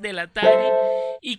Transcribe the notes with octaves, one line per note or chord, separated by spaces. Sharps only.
A4 C5 E5